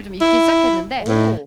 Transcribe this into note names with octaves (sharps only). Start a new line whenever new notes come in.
E4
A2